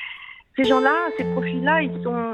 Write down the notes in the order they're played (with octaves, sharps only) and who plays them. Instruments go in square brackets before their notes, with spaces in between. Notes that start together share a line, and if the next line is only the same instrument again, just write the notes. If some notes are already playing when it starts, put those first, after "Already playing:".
[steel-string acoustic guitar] A4
[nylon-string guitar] F2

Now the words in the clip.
ces gens-là, ces profils-là, ils sont.